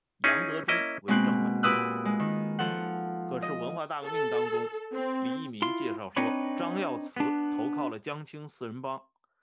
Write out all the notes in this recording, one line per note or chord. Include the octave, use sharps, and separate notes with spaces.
C#4 D#4 E4 G#4
A#3 C#4 E4 D#5
B2 G#3 A#3 C4 F#6
A#2 G4 B4 D#6 E6 F#6
G#3
D#3
F3 A4 F#5
D#5
A4
C4
E4 F4 C6
C4 D4 D#4 B4 C#5 B5
B3 D4